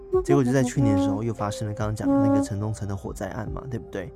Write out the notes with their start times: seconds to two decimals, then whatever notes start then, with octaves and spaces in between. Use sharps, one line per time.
0.12 F#4
0.28 F4
0.44 B3
0.60 B3
0.76 C#4
2.03 C#4